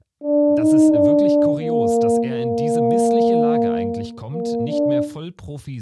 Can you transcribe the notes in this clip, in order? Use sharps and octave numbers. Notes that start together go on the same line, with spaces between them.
D4
D#4
D4
A#3
A#3
A#3
D4